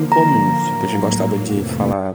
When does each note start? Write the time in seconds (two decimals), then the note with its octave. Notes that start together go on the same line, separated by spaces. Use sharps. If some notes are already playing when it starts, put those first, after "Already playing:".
Already playing: D3 F3 A#3
0.12 A#5
0.55 A2 F#3 A#3
1.43 F2 C3 E3 A3